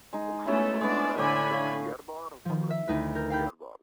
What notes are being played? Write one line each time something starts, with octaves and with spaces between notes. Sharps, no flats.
G#3 D#4
A3 B3 C#4 E4 A4
G#3 B3 D4 D5
A2 D3 C5 D5 G#5 B5
C#5 F5
D#3 F3
E5
D2 D#4 E4 B4
A#4 G6
F5 G5 B5 G6